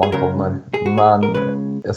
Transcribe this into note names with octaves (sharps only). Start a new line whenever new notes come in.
G#4
C#2 C#3 F#3 A#4
G#4
F#4
G#4
A#4
C#2 C#3 G#3 B4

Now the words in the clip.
han kommer. Men jag